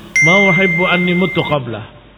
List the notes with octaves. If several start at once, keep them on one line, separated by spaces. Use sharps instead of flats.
C7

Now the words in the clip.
ma uhibbu anni mutu qablah."